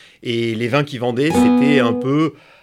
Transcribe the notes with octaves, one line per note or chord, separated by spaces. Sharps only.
B3 G#5